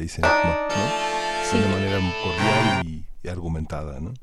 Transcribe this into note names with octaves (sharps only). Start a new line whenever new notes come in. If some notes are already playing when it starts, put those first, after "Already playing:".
D4 D#4
F3 A4 E5
E4 A4
D#2 A2 C3 G5 A#5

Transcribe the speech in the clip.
dicen no, ¿no? De una manera cordial y, argumentada, ¿no?